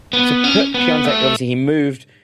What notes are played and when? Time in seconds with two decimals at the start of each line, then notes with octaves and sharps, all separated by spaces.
0.13 B3
0.44 C#4
0.74 B3
1.05 A3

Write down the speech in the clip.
to put Piątek, obviously he moved